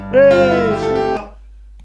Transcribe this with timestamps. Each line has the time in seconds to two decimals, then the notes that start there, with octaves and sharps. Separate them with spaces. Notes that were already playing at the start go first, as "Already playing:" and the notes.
Already playing: G2
0.11 D3
0.31 G2 F4
0.51 D3 E4
0.71 A3 G4
0.83 A4
0.90 C4 G4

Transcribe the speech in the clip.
Hey!